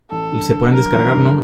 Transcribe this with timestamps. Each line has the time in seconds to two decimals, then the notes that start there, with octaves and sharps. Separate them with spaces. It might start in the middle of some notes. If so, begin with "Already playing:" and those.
0.11 A1 A4
0.32 G2
0.51 D3
0.72 F#3 A#4
0.93 A1
1.14 G2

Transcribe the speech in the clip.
se puedan descargar, ¿no?